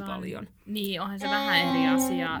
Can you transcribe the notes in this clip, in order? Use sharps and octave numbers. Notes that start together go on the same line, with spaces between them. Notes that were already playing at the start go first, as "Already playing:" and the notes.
C#4
C4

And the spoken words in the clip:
paljon. Niin, onhan se vähän eri asia.